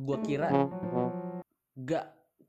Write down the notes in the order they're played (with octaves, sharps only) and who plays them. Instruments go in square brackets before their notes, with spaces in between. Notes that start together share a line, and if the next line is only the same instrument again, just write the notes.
[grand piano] A3
G#3
G3
F#3
[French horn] C#3 [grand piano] F3
[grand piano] F#3
F3
[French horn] B2 [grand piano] F#3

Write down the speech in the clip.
gue kira gak